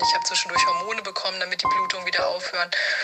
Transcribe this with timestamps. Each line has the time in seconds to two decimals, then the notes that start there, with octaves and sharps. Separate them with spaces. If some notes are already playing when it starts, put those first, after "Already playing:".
0.02 A#5
0.56 C6
1.65 C6
2.19 C#5